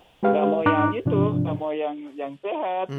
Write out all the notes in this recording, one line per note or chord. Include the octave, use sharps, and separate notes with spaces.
G#3 G4 B4 F5
G#2 D4 D#4 A#5 D6 F#6
G#2 C3 F3 D4